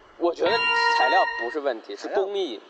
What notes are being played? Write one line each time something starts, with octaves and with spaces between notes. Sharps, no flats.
A#4 B5 F6 A#6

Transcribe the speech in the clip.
我觉得材料不是问题，是工艺。